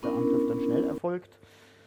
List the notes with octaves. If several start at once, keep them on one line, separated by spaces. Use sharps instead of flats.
B3 C#4 D4 E4 A#4